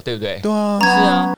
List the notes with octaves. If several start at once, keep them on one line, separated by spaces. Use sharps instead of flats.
F#3 B3 C#4 A#5 G#6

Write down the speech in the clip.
对不对？对啊，是啊。